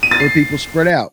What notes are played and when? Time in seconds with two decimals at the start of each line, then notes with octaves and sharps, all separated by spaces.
0.03 D#7
0.11 A6
0.20 C7